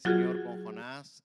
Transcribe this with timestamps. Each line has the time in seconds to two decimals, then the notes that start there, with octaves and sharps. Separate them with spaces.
0.05 F#3 F4 F#4 G#4